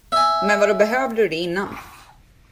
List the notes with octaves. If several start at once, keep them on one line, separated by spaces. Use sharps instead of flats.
E5 G#5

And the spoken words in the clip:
Men vad då behövde du det innan?